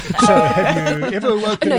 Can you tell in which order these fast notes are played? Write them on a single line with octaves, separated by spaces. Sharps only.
D#6 G#5 D#5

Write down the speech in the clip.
so have you ever woken up?